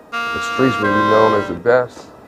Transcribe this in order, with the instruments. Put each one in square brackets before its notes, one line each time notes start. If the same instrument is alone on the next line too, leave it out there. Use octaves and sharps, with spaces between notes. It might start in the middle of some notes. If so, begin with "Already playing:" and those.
[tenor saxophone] A#3
[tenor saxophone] G3 [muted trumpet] C5